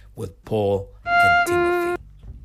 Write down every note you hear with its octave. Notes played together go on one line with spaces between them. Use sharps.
F5
F4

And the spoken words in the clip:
with Paul and Timothy.